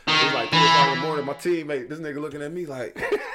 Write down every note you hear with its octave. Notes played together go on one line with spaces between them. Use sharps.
D#3
E3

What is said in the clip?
It's like three o'clock in the morning. My teammate, this nigga looking at me like,